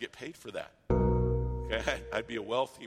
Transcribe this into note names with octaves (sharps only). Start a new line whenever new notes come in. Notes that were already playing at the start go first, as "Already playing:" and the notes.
B1 B2 A#4